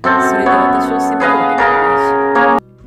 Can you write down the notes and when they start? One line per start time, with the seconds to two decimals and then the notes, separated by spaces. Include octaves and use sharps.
0.04 F#2 C4 A4
0.46 B3 C#5
1.20 G#4 B4 D#5 F5
1.58 C#3 A#4 D#5
2.35 A#3 G#4 C#5